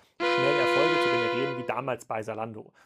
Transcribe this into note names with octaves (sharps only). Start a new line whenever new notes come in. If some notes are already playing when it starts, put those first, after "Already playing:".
F4 B4